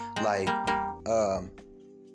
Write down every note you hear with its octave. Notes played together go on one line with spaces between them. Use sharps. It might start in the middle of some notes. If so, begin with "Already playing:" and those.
Already playing: A#3
G#3 C4
G3 A#3
G3 A#3